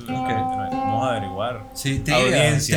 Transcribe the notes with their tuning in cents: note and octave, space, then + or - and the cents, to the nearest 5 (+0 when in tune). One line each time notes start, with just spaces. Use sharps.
C4 -30
C4 +35